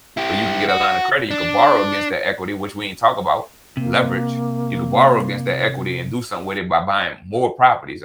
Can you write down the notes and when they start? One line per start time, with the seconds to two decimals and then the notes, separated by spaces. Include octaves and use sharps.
0.17 E4 G4
0.69 F#4
1.31 D4
3.77 C3 A#3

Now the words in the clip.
But you can get a line of credit. You could borrow against that equity, which we ain't talk about leverage. You could borrow against that equity and do something with it by buying more properties,